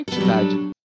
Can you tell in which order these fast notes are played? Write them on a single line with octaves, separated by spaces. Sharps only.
A4 B3 G3 F#3 D4